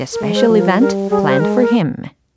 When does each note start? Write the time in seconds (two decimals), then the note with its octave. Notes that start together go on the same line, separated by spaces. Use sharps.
0.13 A#4
0.21 G#3
0.35 C5
0.50 F3
0.58 A#4
0.79 G3 A#4
1.10 G3 G#4
1.28 C5
1.40 G#3 A#4
1.61 A#4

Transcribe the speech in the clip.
a special event planned for him.